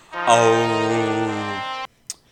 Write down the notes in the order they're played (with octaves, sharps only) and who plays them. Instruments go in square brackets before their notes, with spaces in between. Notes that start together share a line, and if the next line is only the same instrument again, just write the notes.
[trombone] F3 [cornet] D#4
[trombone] D#3
[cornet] D4
C4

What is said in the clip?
ao.